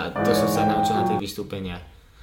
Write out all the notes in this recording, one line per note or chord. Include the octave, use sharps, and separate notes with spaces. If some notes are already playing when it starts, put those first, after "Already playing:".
G#2 E3 D5
C#5
G5
G5
A#2 F#3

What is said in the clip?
to som sa naučil na tých vystúpeniach.